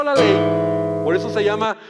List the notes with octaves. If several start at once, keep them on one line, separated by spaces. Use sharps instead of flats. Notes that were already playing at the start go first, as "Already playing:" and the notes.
G#2 E3 D5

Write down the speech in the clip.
a la ley, por eso se llama